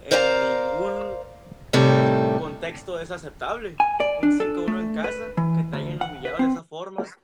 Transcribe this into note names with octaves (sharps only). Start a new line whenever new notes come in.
A#4 C5 D5 F5 G5 A#5
A2 C3 D#3 G3 A4
G#5
D5
D4
A4
A3
B4
E3
D2
F#5
B4
C4